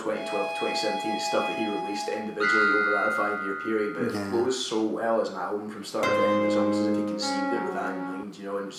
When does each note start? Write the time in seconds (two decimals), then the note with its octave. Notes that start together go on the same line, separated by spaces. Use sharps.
0.16 E5 G#5
2.40 D#6 F6 F#6 B6 C7
6.03 G#2 C5
7.22 C#4
7.55 F#3
7.82 C#4